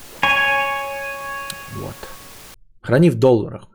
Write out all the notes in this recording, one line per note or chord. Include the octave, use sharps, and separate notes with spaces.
C#5 G#5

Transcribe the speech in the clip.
вот. Храни в долларах.